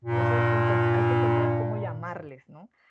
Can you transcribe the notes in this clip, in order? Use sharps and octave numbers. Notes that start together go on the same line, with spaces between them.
G2 A#2